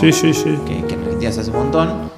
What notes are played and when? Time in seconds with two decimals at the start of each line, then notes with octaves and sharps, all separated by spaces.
0.11 D#3 F#4
0.35 G#4
0.59 D#2
0.83 A#4
1.06 D#2 A#4
1.53 D#2 G#4